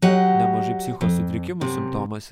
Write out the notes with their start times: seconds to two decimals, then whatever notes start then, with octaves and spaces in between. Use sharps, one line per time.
0.02 F#3 G4 D#5 F#5
1.01 F2
1.61 F#2 C3